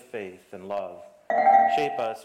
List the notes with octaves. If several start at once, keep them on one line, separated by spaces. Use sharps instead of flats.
F5
F#5
G5
F5